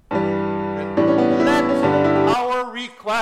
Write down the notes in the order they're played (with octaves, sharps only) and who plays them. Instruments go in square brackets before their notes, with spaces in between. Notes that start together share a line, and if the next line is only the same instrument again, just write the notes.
[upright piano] G2 E3 G3
A2 E3 G3 D4
C#4
B3
C#4
E4
E4
C#4
G2 D3 G3
D4
E4
G4